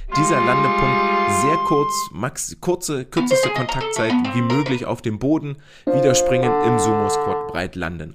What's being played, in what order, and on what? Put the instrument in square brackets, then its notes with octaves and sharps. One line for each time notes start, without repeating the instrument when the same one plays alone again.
[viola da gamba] G3 G#3 [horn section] F4 [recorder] C6
[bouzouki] B3
C5
G#4
D#5
A#5
A4
A3
B3
C4
A#4
B4
[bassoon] F3 [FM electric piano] D4
[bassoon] D3